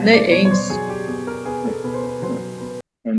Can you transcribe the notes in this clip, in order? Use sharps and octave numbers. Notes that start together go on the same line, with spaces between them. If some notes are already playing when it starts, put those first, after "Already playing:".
Already playing: B2
D5
D5
B2 C#5
C#5
C5
F#3 G#4
G4
B2 G#4
A#4
B3 G#4
A4
B2 B4
C5
B4
F#3 C5
B2 B4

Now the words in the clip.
nee, eens. En